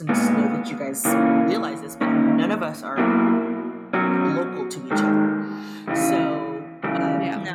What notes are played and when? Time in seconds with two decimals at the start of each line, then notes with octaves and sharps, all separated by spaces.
0.09 A#2 G#3 B3
1.05 C#3 E3 A#3 C#4
2.01 G#2 D#3 A#3 C#4
2.98 B2 F#3 A#3 E4
3.93 B2 F#3 C#4 F#4
4.91 D#2 D#3 G#3
5.88 D#2 C#3 E3
6.84 F#2 C#3 E3